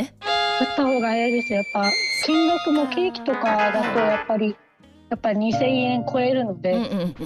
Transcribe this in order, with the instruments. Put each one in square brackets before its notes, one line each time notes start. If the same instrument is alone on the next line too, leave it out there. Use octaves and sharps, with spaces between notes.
[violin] G#4 F5
D7
C7 C#7
F5 D#6
[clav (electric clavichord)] G#3 B3
G2 B3 C#4 D#4 G#5
G#4 A4 B4 C5 F5 G#5
C2 A2 D3 C4 B4 A5
C3 D#3 A3 A#3 A#4 B4
D4 G#4 A4 B4
[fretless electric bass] A#2 C#3 [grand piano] D4 F5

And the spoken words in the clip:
はい。作った方がいいです。やっぱ金額もケーキとかだとやっぱり、はい、やっぱり2,000円超えるので、